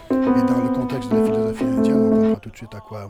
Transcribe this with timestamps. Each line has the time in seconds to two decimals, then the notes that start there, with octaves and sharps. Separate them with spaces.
0.10 C4
0.27 B3
1.11 A3
1.27 A3
1.61 C4
1.77 A3
1.95 A3
2.11 A3